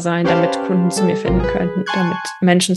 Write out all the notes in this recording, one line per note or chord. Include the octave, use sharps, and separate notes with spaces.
C#4 G4 B4 C5 F5 A5
G3 A4
A1 C3 F4 A#4
G#4 B4
G#5 A5 C6 C#6 F#6 G#6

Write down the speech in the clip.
sein, damit Kunden zu mir finden könnten, damit Menschen